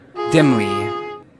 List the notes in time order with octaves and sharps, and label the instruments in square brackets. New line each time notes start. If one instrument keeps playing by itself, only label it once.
[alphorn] F4 [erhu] G#4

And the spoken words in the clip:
dimly,